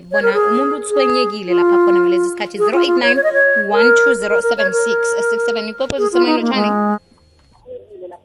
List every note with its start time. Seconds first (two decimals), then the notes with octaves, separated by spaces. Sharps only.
0.12 C#5
0.22 A#4
0.34 G#4
0.90 G#4
1.46 F4
2.59 G#4
2.73 F4
2.87 F4
3.02 C#5
3.16 C#5
3.24 D#5
3.33 C#5
3.73 A#4
4.29 A#4
4.43 A#4
4.58 C#5
4.71 A#4
5.98 G#4
6.13 F4
6.26 D#4
6.41 A#3
6.54 G#3